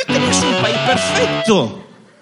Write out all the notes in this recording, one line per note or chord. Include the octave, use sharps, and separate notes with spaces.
D3 B3
B3
F#2
C#4
F#3 B4
C#5
B2
D5
C#3 E5
F#2 F#5
E5
D3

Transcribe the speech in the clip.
Este no es un país perfecto.